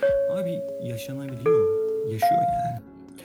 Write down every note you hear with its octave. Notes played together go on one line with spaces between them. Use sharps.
C#5
A4
F5